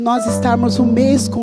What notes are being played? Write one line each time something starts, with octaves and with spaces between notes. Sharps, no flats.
E5
G2 B4 D5
G2
G2
A3
G2
G2